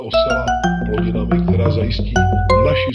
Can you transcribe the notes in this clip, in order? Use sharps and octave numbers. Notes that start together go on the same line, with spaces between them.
A#1 E5 E6
A#1 F5 F6
A#1 F#5 F#6
F3 G5 G6
A#1
F3
A#1
F3
F#2
D3
G#1
G#1
F#2 F#5 F#6
G#1
F#2 C5 C6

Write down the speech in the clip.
osela plodinami, která zajistí naši